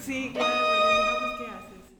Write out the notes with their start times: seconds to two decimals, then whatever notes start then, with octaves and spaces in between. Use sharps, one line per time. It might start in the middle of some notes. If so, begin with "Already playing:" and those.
0.35 D#5 D#6